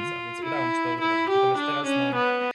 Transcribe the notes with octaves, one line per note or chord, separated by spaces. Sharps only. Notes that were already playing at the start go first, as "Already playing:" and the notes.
Already playing: F4
E4
E4
G4
D4
C#4
B3